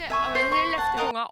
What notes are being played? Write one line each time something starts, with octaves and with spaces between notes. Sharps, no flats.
E5 G#5 C#6
C5
C#6
F#5 A5
A#4 D#5 F5 F#5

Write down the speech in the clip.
jeg, hvis jeg løfter tunga